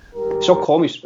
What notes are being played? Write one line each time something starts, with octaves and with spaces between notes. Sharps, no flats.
G#2 D#3 G3 G4 A#4